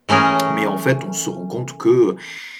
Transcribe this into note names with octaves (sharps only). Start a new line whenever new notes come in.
E3 A3 C#4 G#4 A#4